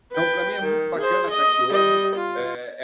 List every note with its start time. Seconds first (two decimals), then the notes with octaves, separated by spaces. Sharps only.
0.13 B4 G5
0.63 D#3
0.98 G#4 C5
1.31 D#5
1.69 G3 D#5
2.16 F4